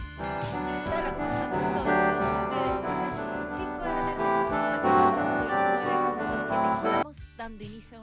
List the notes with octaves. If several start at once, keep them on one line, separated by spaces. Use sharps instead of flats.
C3 E3 G3
F#3 B3 D4
B2 G3 B3 E4
A2 E3 B3 D4
D2 C3 F#3 B3
D3 F#3 A3 D4 G4
D2 C3 G3
E2 B2 G3 C4
D3 F#3 B3 E4
C3 F#3 A3 D4
G3 B3 D4
E3 B3 E4 G4
C3 E3 A3 E4 G4
E3 A3 D4 A4
G2 F#3 A3 C4 F#4
A2 E3 B3 D4
F#3 C4 G4 D5
D3 G3 B3 F#4
E2 D3 A3 D4
A2 F#3 A3 C4 E4
A2 G3 B3 E4 A4